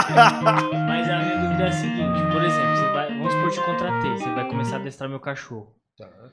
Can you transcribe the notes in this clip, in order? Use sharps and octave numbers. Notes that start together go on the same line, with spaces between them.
D#3 D#4
A#3
D#3 C5
D#4
D#3 F5
A#3
D#3
D#4
F2
D#3
F4
A#3
F2 D#5
D#3
F4
A#3
D#3
G3
F4
A#3
D#3 C5
G3
F4 C5
A#3
A#2 A#4
G3
D#4 G4
C4
A#2 A#4
G3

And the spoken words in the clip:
Mas a minha dúvida é a seguinte: por exemplo, você vai. Vamos supor, te contratei, você vai começar a adestrar meu cachorro. Tá.